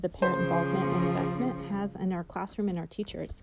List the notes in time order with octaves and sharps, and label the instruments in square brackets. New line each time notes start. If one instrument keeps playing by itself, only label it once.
[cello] C#3 F3 [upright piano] C5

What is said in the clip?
the parent involvement and investment has in our classroom and our teachers.